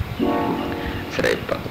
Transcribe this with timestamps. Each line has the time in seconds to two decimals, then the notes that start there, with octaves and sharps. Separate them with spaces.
0.20 A#3 C#4 D4 E4 F#4